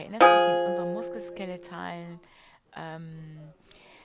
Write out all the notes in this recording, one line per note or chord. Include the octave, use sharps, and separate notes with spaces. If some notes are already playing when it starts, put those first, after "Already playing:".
F3 G#4